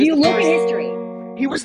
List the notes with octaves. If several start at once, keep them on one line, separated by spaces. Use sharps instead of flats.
F#3 A#3